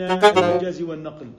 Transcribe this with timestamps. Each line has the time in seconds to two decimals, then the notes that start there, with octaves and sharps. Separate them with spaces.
0.08 F#3
0.22 G#3
0.36 G#2 F3 F#3
0.51 F#3